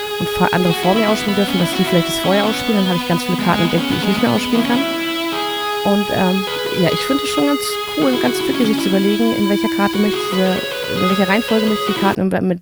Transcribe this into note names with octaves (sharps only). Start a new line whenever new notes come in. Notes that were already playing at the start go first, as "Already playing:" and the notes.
Already playing: G#4
G#4
F#4
E4
E4
B3
B3
C#4
E4
F#4
E4
C#4
B3
G#3
G#3
B3
C#4
B3
G#3
B3
E4
C#4
E4
G#4
B4
B4
G#4
F#4
E4
F#4
E4
C#4
C#4
E4
F#4
G#4
B4
C#5
C#5
B4
B4
G#4
C#5
B4
G#4
F#4
E4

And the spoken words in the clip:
und andere vor mir ausspielen dürfen, dass die vielleicht das vorher ausspielen, dann habe ich ganz viele Karten im Deck, die ich nicht mehr ausspielen kann. Und ähm, ja, ich finde es schon ganz cool und ganz tricky, sich zu überlegen, in welcher Karte möchte ich diese, in welcher Reihenfolge möchte ich die Karten im, im